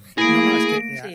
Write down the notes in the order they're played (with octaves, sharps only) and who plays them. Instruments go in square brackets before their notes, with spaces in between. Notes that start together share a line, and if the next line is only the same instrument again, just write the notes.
[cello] A3 A#3 [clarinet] E4 [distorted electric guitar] G#4 [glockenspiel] A#6 D7